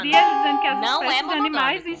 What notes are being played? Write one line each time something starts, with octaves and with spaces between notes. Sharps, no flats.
G4 G#4 G#5 C#6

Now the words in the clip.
entendi ele dizendo que as não é animais em monogâmico.